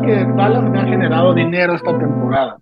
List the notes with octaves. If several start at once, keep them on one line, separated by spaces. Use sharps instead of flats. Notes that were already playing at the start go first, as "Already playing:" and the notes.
Already playing: B2 A3 C4
G4
F#4
E4
B2 A3 C4 B4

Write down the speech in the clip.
que Dallas me ha generado dinero esta temporada,